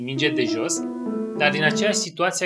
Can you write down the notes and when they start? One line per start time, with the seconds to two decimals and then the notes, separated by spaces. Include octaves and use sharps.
0.16 D#4
0.47 E4
0.76 B3
1.06 A3
1.36 G3
1.65 A3